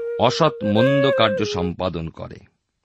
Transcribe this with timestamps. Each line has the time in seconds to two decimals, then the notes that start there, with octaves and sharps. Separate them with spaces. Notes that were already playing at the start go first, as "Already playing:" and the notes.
Already playing: A#4
0.61 C5
0.75 C5
0.87 C#5
1.13 C5
1.38 A#4
1.43 G#4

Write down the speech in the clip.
অসৎ মন্দ কার্য সম্পাদন করে।